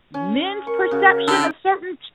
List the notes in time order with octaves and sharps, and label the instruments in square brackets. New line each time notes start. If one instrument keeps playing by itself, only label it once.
[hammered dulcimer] C#4
[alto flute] A#4 [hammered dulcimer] C#6
[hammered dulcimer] C#3 F#4
[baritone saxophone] D3 [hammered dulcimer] D#4 G5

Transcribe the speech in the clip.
men's perception of certain